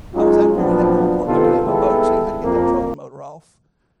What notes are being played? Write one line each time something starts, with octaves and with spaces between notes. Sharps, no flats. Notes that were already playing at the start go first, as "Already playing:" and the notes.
F#3 G#3 C#4 D#4 F4
A#2 F3 F#3 B3 C4 D4
C3 D#3 B3 F4 A4
G3 G#3 B3 E4 G4 A4
F2 A#3